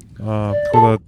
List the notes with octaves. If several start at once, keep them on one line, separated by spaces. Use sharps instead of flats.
D5
G#4 A4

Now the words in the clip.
Uh, tako da